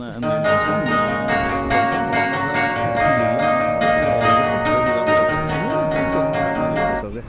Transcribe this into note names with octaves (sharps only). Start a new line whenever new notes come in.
D#3
G#3 D#4 A#4
D#3
G#3 D#4 A#4
C#3
A#3 F#4 C#5
C#3
A#3 F#4 C#5
F#3
A#3 F#4 C#5
F#3
A#3 F#4 C#5
A#2
A#3 D#4
A#2
A#3 D#4
A#2
A#3 D#4 G#4 D#5
A#2
A#3 D#4 G#4 D#5
F#3
D#4 A#4
F#3
D#4 A#4
D#3
F#3 C#4
D#3
F#3 C#4
D#3
F#3 A#3
D#3
F#3 A#3